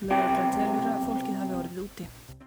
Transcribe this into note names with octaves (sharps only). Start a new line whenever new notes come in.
B1 C3 G4